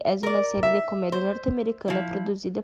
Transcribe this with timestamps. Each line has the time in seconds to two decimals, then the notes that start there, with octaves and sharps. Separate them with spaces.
0.23 A#4 D5
0.63 E5
1.12 C5
1.88 F3 E4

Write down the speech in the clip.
é uma série de comédia norte-americana produzida